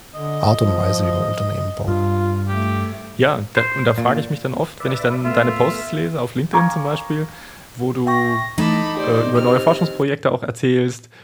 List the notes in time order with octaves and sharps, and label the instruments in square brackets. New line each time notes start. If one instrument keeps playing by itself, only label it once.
[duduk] D3 [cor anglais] D#5
[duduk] F3
[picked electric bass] G2 [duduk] F4
[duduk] A3 [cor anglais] G4
[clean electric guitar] C5
A#2
[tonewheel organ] B4 D5 E5
[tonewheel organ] A3 B3 [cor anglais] F4 [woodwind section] E5
[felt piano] F5 G#5 A#5 C#6 D6 G#6
[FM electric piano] E5 G5 C#6 [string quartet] A#6
[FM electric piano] E3 A3 [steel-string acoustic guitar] D#4 [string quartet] A5 B5 D6
[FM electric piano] G4 [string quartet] C5 D5
[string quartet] C3 F6